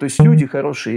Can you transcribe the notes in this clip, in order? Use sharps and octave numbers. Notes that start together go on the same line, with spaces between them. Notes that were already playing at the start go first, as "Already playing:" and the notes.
D#3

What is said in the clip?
то есть люди хорошие,